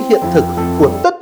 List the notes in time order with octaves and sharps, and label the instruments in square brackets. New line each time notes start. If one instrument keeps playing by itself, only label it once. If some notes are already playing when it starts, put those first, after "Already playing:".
Already playing: [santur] C4
[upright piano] F2 F3 [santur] E4
[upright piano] F2 F3 [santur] A4
[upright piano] G3